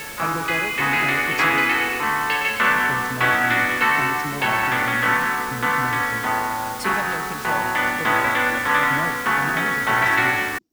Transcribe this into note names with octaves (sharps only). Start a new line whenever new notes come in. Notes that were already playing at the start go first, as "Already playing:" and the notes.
Already playing: A4 C#5
C#3 E3 G#3
G#4 B4
C#3 G#3 B3 F#4 A4
E4 G#4
D4 F#4
A4
C#3 E3 G#3 B3 E4 G#4
B4
F#4 A4
D3 A3
A4 C#5
A4 C#5
D3 F#3 A3 B3 D4
B2 F#3 B3 C#4 E4
D4 F#4
D3 A3 F#4 A4
A2 F#3 A3 A4 C#5
C#4
B3 D4
C#4
D3 F#3 A3 B3
D3 A3 B3
C#4
A2 G#3 B3
C#3 F#3 A3
A2 F#3 B3
B3 D4
A2 G#3 B3 C#4 E4
E4
B3 D4
D3 G#3 B3 C#4
D4
C#4
C#3 F#3 A3 B3
C#4
A2 F#3 A3 C#4
C#4 E4
D4 F#4